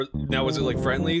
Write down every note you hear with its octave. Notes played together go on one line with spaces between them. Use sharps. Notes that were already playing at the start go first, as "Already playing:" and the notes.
D2
D#2
D#3
D#2 D3
G1 C2 F2 C3
F#2 F3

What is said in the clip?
Now was it like friendly?